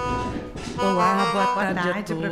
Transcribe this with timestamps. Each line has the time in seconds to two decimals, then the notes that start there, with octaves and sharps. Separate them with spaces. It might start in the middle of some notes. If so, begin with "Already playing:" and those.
Already playing: B3
0.78 B3
0.97 A3
1.17 A#3
1.36 B3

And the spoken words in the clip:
Olá, boa tarde, boa tarde a todos.